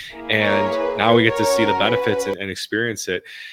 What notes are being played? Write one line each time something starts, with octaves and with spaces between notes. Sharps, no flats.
A#3 E4 G#4
A#4 C#5
B4
B4
C#4 F#4 A#4 C#5
A#4
B4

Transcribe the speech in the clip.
And now we get to see the benefits and, and experience it.